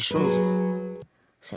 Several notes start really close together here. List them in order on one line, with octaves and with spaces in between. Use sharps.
B4 F#3 F#4 G#4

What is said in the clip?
choses. C'est